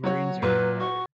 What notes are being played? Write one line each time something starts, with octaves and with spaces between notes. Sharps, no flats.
F#3 F#4 C#5
A#2 F#3 B4
F#4 C#6